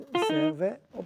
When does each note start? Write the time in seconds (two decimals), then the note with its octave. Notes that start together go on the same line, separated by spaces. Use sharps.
0.15 F4
0.22 A4
0.30 D#4